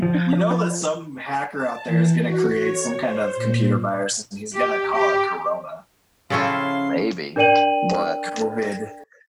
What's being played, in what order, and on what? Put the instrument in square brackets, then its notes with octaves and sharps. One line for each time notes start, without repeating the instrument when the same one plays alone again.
[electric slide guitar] F3
[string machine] A5
E3
F#4
C#5
C5
A#2
[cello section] G4
G4
[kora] C#3 A4 G5 [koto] F3 C#4 E4 [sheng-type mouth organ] F5 C6
[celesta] D4 A#4 D5 G5 D#7 F#7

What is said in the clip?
You know that some hacker out there is going to create some kind of computer virus, and he's going to call it Corona Maybe. or But COVID.